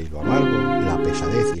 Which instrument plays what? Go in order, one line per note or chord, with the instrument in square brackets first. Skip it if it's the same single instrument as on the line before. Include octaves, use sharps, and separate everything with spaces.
[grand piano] D3 G3 C4 [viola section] F4
[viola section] G#4